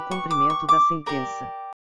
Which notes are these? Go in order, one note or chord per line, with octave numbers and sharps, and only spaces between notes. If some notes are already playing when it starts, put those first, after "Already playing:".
Already playing: G4 B4
C#6
D6
C#6
D6
G4 A#4 D5